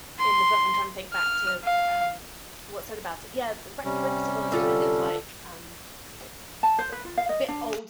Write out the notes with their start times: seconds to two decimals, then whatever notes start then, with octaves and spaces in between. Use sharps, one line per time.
0.19 C6
1.13 F6
1.64 F5
3.85 C3 G3 C#4
4.52 D3 F4 A4
6.63 A5
6.79 C5
6.92 B4
7.05 F4
7.18 F5
7.29 D#5
7.49 D4